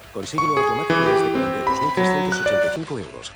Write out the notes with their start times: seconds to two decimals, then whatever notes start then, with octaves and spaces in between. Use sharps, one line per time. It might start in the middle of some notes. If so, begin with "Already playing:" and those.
0.38 C#6
0.57 G#4
0.90 E3
1.06 G4
1.35 C4
1.67 B5
1.97 F#3
2.32 F#6
2.46 D5